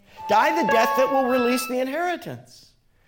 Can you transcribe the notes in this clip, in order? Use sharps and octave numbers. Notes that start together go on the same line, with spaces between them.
A5
C#5 C#6
E6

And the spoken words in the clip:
Die the death that will release the inheritance.